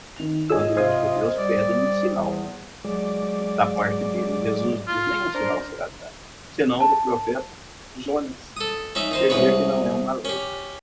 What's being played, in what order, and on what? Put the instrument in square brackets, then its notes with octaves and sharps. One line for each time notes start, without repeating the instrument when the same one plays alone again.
[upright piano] D#3 F7
[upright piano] F4 G#4 C#5 [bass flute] D#5 [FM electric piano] G#5 D#6 E6
[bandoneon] C3 F4 [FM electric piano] C5 D#6 [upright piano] F6 G#6 C7
[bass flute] G3 [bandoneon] D5
[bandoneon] E2
[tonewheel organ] F#3 G#3 D5
[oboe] F4
[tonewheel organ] D4 C5 [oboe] A#4
[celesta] A5
[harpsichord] A4 D#6
C#4 D#4 E5
D#3 D#4 C5
C2 G#3 B4 C#5 C#6
C#4 G4